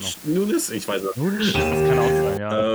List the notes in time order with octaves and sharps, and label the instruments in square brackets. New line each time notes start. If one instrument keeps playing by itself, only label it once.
[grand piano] D#2 D#7 E7 [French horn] G4